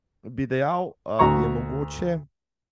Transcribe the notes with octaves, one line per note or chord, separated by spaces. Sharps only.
D2 F#4 A#5 C#6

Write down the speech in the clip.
bi dejal, uh, je mogoče